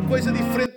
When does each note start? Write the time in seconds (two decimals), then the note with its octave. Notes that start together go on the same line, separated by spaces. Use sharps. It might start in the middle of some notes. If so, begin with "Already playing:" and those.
Already playing: F#2 D#3 F#3
0.22 A#3 C4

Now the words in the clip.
coisa diferente